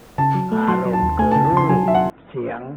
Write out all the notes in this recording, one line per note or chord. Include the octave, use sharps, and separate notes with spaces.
C#3 A5
F#3
A3
F#3 C6
F#3
A5
D#2
A3 G#5
A5
C#3
A5
C#3 C6
F#3 G#5
F#3 E5
F#5